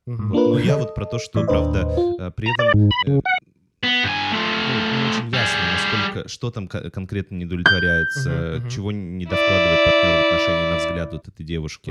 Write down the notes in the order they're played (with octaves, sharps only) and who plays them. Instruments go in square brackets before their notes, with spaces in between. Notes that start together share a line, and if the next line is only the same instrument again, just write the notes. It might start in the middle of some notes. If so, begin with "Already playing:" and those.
[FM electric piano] G#2
A#3 D4 F4 A#4 B4
A4 D#5
A2 E3 D5
D#2 A2 D4 B4 C5 D#5
F4
[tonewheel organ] A#5
D5
G#2
B5
C#3
F#5
[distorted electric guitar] B3
G2 G#5
A3 F4
G3 G#4
[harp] G6
[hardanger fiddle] E4 D5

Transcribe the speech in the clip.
Мгм. Вот, но я вот про то, что, правда, э, при этом... ну, вот не очень ясно, насколько, что там ко- конкретно не удовлетворяется, Мгм, мгм. чего не довкладывает партнер в отношении, на взгляд вот этой девушки.